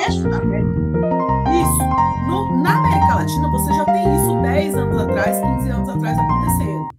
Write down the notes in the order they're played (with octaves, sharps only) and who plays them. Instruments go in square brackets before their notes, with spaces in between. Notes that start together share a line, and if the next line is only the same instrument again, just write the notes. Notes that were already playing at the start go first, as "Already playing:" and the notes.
Already playing: [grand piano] G4
[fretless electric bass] F2
[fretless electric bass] A#1 [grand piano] A#4
[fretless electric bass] A#1
F1
D#2
[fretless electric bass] F3 [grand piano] A#4
[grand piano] D#5
[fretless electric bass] C4 [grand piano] A#5
[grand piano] C6
[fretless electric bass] C2 [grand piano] A#5
[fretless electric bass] C3 [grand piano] G5
[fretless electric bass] D#2 [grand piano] C6
[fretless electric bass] C4 [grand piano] G5
[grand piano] C6
[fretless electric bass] F1 [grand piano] A#5
[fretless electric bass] F1
C4
F3
[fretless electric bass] D#3 [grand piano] A#5
[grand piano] C6
[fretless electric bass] F2 [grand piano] A#5
[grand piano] G5
[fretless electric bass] G2 [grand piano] A#5
[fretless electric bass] D#3
D#2
G3
[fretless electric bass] G3 [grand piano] A#5
[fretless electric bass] G3 [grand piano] F5
[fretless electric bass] C2 [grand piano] G4
[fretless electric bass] A#2
F2
G3
[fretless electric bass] G1 [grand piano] A#4
[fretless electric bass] F2 [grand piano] A#4
[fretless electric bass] G2 [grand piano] C5
[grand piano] D#5
[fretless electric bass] G3 [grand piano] F5
[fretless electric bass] C2 [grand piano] A#5
[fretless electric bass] C2
G3
D#3
[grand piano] G5
[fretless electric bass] A#1
[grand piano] A#5
[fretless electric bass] A#1 [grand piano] C6
[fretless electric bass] F2 [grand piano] A#5
[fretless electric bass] D#3